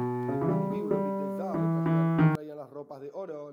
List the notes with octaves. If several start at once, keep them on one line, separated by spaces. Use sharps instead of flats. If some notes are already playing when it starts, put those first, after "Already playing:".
Already playing: B2
C#3
E3
G3
G#3
G3
E3
E3
D#3